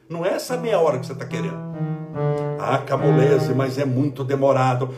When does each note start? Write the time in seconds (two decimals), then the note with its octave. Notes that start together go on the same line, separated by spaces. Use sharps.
0.48 E3
1.31 E3
1.73 D#3
2.14 D3
2.99 D#3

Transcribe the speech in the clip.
Não é essa meia hora que você está querendo. Ah, Camolese, mas é muito demorado.